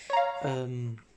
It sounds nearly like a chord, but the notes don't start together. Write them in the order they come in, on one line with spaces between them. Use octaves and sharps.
C#5 A#5 F5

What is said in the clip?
Ähm,